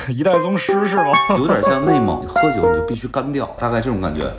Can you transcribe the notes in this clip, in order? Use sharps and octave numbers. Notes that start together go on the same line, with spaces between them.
C5
G4
G#5
C#6
C#5
F#4
F5
A#4